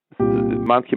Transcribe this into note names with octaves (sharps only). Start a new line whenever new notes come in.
C2 A#2 G3 G4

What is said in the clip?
manche